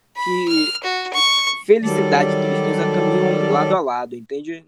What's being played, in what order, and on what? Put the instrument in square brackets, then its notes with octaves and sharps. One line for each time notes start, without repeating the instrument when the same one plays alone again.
[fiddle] B5
F6
F#4
C#6
[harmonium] D#3 F#3 G3 A4 D5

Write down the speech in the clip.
que felicidade e tristeza caminham lado a lado, entende?